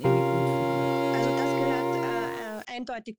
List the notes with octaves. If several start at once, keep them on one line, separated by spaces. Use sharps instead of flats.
C3 C#4 F4 G4 A#4